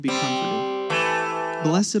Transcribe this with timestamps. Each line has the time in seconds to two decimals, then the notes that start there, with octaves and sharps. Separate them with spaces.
0.08 G3 C4
0.90 E3 A3